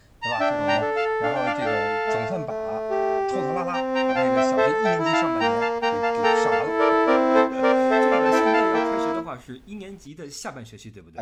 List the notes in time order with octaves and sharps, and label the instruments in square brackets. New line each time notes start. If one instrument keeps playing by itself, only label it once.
[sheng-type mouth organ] A#5
A5
D4 E5 G5
G5 A#5
A4
F5 A5
D4 F5
G5
D5 F5
G5
A4 F5 A5
A3
A3
G4
C4
C4 G5 A#5
G5 A#5
G5
C4 F5 A5
E5 G5
A4 C5 E5
E5 G5
E4
A#5
F5 A5
A#3 G5 A#5
F5 A5
A#3 G5 A#5
F5 A5
A4 G5 A#5
F5 A5
E4
A#4 D5
C4 A#4 D5
A4 C5
C4
A#4 D5
A4 C5 E5
D5 F5
A5
E4 E5 G5
G5
F5 A5
A#3 E5 G5